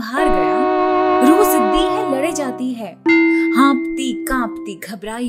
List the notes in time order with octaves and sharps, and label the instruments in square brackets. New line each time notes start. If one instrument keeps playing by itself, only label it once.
[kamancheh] D#4 F#4
[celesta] E4 C7